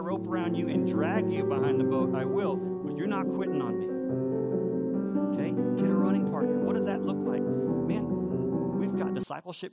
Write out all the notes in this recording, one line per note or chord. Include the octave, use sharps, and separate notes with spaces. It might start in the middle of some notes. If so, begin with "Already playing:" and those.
Already playing: F#3
A2
A2
C4
F#3
A2
F#3
G4
C3
C4
F#3
G4
F#3
F#4
D3
C4
F#3
F#4
F#3
C4
C3
A3
F#3
C4
G3
D4
B2
B3
G3
D4
D3
B3
G2
G3
D3
B3
C3
E2
E2
F#3
C3
E2
G3
F#4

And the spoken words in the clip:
rope around you and drag you behind the boat, I will, but you're not quitting on me. Okay? Get a running partner. What does that look like? Man, we've got discipleship